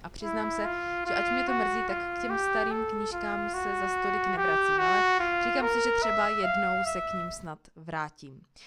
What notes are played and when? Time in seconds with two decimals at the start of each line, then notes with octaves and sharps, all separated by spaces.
0.24 E4
0.65 F4
1.06 F4
1.48 F#4
1.89 F4
2.30 G4
2.71 A4
3.12 F4
3.54 F#4
4.37 G4
4.78 F#4
5.19 F4
5.62 A#4
6.03 E5
6.44 F5
6.85 E5